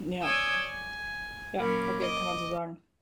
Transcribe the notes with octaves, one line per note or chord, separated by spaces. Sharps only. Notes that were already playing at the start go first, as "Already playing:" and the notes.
C#5 D5 G#5 D#6 E6 G6
G#5
A#2 F#3 C#4 A#4 B5 D6
D#5 D6